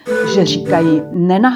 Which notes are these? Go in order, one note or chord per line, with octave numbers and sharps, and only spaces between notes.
A3 B4
G4
D3
D3 B4
D4